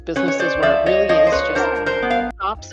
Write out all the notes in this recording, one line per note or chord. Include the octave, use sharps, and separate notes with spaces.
C#4 B4 C#5
C#5
C5 D5
F3 D5 E5
C#5 D#5
F3 C#5 D#5
C5
B4 C#5
D4 A#4 C5
A#4 C5
B3
F5